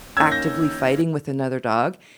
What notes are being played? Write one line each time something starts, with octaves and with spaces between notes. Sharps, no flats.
D#3 A#3 C#4 E6 G#6
G6 A#6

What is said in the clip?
actively fighting with another dog,